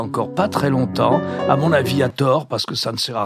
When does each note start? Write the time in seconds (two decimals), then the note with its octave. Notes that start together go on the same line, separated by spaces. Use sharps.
0.03 C#3
0.21 B3
0.38 F#2
0.57 F#3
0.74 F#2
0.93 C#3
1.11 F#3 D5
1.29 B3
1.39 C#5
1.47 F#3
1.65 F#2
1.84 F#3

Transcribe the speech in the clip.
encore pas très longtemps, à mon avis à tort, parce que ça ne sert à